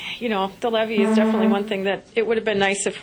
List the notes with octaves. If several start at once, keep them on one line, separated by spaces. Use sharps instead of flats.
A3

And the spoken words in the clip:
you know, the levee is definitely one thing that it would have been nice if